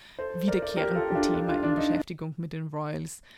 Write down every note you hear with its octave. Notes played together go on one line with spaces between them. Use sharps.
A4 C5
A#4 D5
A#4 D5
G4 A#4
F4 A4
G4
D4 F4
D4
D4 F4
D4
D#4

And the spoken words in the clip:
wiederkehrenden Thema in Beschäftigung mit den Royals,